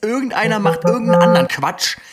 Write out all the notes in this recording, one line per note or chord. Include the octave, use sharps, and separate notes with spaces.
E3
E3
F3
F3